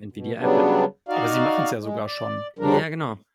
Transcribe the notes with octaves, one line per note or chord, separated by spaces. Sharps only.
B2
C#3 F#3 G3 B3 D4
D#4 F#4 D5 F5
G#3
D5
F2 C#3 F3 G3 D4 A#4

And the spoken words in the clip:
Nvidia Apple. Aber sie machen es ja sogar schon. Ja, genau.